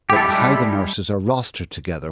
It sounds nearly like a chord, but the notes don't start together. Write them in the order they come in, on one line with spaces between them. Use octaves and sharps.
G4 E4 A4 G#3 G3